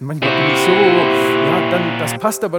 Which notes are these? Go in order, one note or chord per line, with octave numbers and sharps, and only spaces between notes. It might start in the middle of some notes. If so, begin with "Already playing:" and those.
A#2 E4 F#4 G4 C5